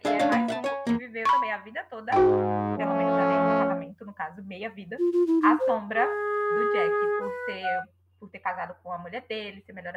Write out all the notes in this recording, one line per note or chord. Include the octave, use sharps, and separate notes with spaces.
D4 G#4 E5 F5
A3 C#4 D4 C#5 F5 G5
A#3 B4
E5 F#5 A5
C#5 G#5
E2 A#3
B5 C#6
G#2 F#4 G5
F3 A3 C#4
F4
F4
E4
D#4
C5
G#4
B4
F#5